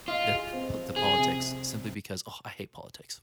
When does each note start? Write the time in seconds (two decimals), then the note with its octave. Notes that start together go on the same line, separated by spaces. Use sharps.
0.08 F4 D#5
0.30 G#4
0.53 C4
0.75 F3
0.96 C3 G#4
1.18 C3